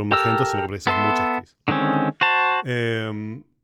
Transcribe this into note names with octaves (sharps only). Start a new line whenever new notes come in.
G4 A4 A#4 E6
B3 A4 E5 C6
D3 D#3 G#3 C4 C#4
F#4 C5 A5